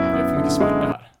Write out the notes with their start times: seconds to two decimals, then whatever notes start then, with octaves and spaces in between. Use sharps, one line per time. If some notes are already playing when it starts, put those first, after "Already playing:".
Already playing: F#2 B3 E4
0.13 B3
0.37 D3
0.60 G#3